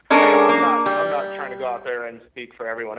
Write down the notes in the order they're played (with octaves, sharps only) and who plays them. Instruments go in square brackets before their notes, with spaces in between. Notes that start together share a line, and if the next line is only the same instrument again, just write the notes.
[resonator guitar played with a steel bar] G#3 C#4 D4 A4 A#4
A#3
G3